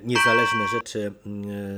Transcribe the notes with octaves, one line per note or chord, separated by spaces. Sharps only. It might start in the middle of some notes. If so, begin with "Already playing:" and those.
A#5 C#6 G6 B6 D7 F#7